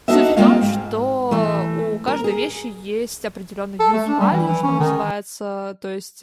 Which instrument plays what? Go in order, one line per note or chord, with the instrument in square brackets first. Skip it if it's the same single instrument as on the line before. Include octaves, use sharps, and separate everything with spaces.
[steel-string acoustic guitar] D4 D#4 F#4 A4 D#5 E5
G#3 A#3 C4 F4 D#5 F5
G#2
E3 A3
A#4
G#4
[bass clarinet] A4
A3
D4
G3
E3
E3
C#4
D#3